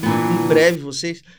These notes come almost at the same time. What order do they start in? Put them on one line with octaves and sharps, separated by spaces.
B3 A#2 E3 D4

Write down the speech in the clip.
Em, em, breve vocês